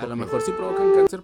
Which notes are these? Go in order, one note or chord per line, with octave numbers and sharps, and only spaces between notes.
A4
G4